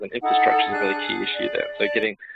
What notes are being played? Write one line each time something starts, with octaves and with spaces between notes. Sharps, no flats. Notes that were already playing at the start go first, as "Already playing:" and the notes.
D#4 E4 A4 F#5
D4 G#4 F#6
G#4
D5
D5 A5